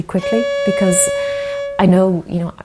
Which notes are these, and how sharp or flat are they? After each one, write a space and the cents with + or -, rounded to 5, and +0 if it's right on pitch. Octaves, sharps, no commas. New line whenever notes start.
C#5 +30